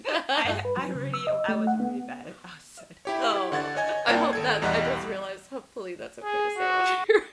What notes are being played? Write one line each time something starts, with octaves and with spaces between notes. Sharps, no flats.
G2
B4
F#3
C#3
E6
D#5
A3
F#5
B3
E4 G4 C#5
D3 F#5 G#6 A6
C#5 D#5 G#5 G#6
C2 A#3 C#5 D5 G5 A5
G#1 A4 G#6
B1 E2 G3 D#5 F#5 F#6
G#4
F#4